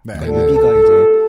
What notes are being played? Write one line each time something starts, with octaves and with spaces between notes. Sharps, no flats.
F2 D3 G3 A4
A4
A#2 G3 A4